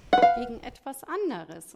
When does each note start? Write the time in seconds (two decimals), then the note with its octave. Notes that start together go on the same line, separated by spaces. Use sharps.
0.13 F#5
0.18 B4
0.22 F5